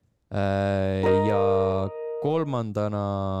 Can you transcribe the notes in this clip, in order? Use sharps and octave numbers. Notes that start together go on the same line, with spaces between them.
A#4 D#5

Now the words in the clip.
äh,. ja kolmandana